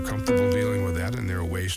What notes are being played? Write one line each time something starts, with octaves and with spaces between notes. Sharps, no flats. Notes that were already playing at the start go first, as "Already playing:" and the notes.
Already playing: C4
B3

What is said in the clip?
comfortable dealing with that, and there are ways